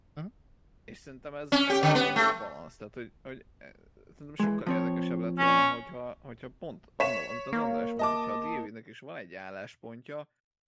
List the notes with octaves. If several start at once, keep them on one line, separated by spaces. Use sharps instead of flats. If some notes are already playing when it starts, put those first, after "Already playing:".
C#4
G4
D3
B3
A3
E3 G#3
F3 C4 C#5
C#4
C#5 B6 E7
A#3
D#5 A5 D6